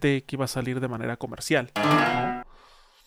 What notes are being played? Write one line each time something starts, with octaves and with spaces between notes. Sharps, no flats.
G#2
D3
E2
A#2
B2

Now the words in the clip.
que iba a salir de manera comercial, ¿no?